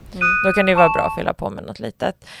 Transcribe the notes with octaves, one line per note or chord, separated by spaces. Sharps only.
D#6 F#6 D#7
A5 C#6 E7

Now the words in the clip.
Mm. Då kan det vara bra att fylla på med något litet.